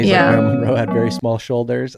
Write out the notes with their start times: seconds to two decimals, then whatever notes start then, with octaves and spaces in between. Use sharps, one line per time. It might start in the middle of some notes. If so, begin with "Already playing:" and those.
Already playing: D#3 G#3
0.12 B4
0.19 C#4 C#5
0.88 F#3 B3